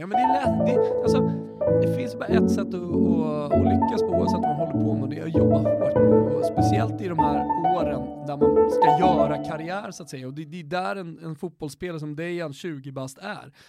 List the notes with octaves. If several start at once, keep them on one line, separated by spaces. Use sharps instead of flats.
F#5
A5
F#5
A1 A2 E3 E5
D5
B4
A4
B4
A1 A2 E3 A4
D5
A1 A2 E3 B4
F#1 F#2 F#3 A3
F#1 F#2 F#3 A3
F#1 F#2 F#3 A3 E5
F#5
A5
A4
F#1 F#2 F#3 A3 E5
A5
F#5
E5
B1 A2 A3 D4
B1 A2 A3 D4 B4
E5
D5
D5
B1 A2 A3 D4 B4
A4
B4
E5
B1 A2 A3 D4 F#5
D2 D3 B3 A5
F#5
A5
F#5
D2 D3 B3 D5
D2 D3 B3 A4
A4
B4
A5
F#5
D2 D3 B3 F#5
E5